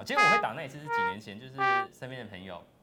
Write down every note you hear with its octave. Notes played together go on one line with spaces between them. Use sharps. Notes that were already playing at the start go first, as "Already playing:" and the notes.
G#4
A#4
G4